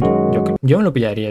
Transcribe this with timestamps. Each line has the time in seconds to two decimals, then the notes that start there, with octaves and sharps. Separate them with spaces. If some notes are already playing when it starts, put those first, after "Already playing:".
0.02 F#2 D#3 G#3 C#4 F#4